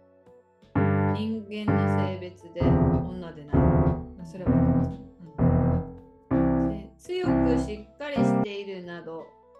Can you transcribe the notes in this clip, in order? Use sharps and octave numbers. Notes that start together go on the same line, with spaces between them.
G2 D3 G3
G2 D3 G3
E1 D2 C3 F3
E1 D2 C3 F3
F1 E2 C3
F1 E2 C3
C2 C3 E3
C2 C3 E3
C3 G3 A#3